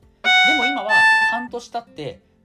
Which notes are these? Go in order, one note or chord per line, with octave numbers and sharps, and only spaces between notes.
F#5
A5